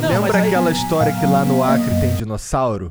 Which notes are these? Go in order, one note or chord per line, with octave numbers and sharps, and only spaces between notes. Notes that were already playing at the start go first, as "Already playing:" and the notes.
Already playing: A#2 A#5
A#2
F#3 G#5
B3
A#2
A#2 F5
F#3
B3
A#3 D#5
F#2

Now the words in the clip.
né? Não, Lembra mas aí- aquela história que lá no Acre tem dinossauro?